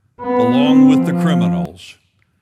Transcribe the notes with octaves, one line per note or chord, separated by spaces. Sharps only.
B3
C4
F3